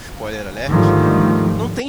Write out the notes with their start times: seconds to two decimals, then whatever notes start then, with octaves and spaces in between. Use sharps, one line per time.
0.68 G#2 D3 D#3 F3 G3 A3